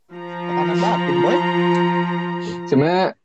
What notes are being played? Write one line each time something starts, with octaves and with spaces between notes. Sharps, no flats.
F3 A#5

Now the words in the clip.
Tekanan batin, boy. Sebenarnya